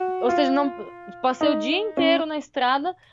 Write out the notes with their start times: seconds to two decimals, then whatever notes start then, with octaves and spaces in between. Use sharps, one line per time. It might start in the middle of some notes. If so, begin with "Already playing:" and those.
Already playing: F#4
0.29 F4
1.41 D#4
1.97 C#4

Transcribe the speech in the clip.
ou seja, não passei o dia inteiro na estrada,